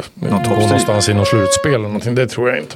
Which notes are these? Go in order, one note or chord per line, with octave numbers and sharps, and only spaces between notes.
F4
C#5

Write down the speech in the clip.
gå någonstans i något slutspel eller någonting, det tror jag inte.